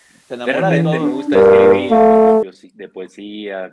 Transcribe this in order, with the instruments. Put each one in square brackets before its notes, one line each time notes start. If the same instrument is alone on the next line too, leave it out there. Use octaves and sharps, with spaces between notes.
[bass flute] E3
D4
[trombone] G2 [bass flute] A#4
[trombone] A3 [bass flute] F5